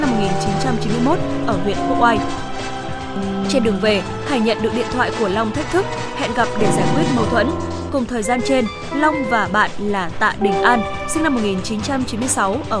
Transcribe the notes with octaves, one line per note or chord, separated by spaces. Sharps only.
D#3 G3 F4 A#4
G#4
C#3 G#3 C#4 C5 C#5
C#4 F4 B4 C6
G3
A#4 D#5
C#2 B2 D3 D#3 F3 A#3
F1 F3 E4 D5 C6
C5
G#4
D6
E4
C5
C5
G4 D5 D6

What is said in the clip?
năm 1991 ở huyện Quốc Oai. Trên đường về, Hải nhận được điện thoại của Long thách thức, hẹn gặp để giải quyết mâu thuẫn. Cùng thời gian trên, Long và bạn là Tạ Đình An, sinh năm 1996 ở